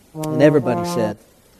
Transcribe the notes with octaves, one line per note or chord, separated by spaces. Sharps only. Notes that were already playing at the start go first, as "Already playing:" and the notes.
D#3
F3